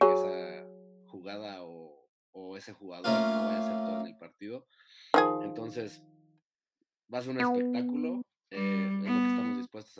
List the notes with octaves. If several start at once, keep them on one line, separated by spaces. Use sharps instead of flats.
F#3 G#4
A3 A#3 C#4 F4
D#3 F3 G#4
B3
G3
B3